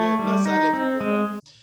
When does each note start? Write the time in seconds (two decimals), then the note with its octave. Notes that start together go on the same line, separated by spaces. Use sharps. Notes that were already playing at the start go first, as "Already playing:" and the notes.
Already playing: A3 C#5
0.19 G3
0.46 D#4
0.73 C4
1.01 G#3